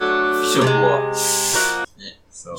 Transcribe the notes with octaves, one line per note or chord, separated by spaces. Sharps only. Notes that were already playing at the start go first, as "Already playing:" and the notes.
Already playing: F#3 A3 D4
C3 E3
G#3
F3 A#3 D#4 F#4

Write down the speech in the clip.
コフィーショップは、そう。